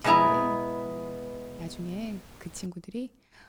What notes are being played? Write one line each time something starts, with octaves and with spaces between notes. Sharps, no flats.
B2 G#3 B3 E4 A#5